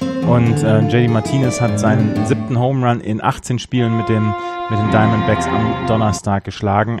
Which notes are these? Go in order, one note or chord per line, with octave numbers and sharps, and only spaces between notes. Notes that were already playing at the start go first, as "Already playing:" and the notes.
C4
E2
D3
F4
G#4
E4
D5
G#2
C3
D4
A2
F4
E2 C3 F3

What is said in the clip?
und äh, JD Martinez hat seinen siebten Home Run in 18 Spielen mit dem mit den Diamondbacks am Donnerstag geschlagen.